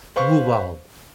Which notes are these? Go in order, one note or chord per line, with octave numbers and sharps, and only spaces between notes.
B4 C5 F5 C#6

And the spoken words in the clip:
global